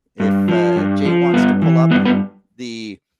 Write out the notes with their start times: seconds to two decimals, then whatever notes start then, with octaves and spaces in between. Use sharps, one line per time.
0.20 G2
0.48 F3
0.76 G2
1.05 F3
1.33 G2 B3 B4
1.62 E3
1.91 G2 B3 B4
2.05 B3 B4